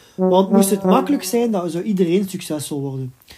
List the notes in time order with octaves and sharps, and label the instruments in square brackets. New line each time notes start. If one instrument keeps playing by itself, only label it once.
[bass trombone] F#3
G3
F#3